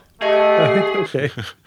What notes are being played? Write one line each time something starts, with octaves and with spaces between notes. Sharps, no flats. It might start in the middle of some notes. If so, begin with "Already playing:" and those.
A3 G4 G#4 D#5 F#5 A#5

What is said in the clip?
Nej, okej.